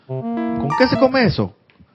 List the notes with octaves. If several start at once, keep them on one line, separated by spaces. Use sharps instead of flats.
C3
A#3
E4
A5 A#5 D6
A#3 E5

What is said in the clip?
¿Con qué se come eso?